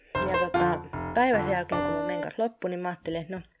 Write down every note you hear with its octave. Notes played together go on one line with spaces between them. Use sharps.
F1 C5
C5
F2 D3 F3 F4
F1
F2 D3 F3
F1 D4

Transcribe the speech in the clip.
Ja tota, päivän sen jälkeen, kun mun menkat loppui, niin mä ajattelin, että no,